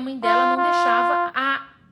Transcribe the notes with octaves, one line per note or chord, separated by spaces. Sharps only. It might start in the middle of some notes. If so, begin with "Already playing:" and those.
F4
F4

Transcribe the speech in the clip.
mãe dela não deixava a